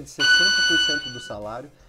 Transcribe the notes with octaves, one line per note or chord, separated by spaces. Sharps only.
F#6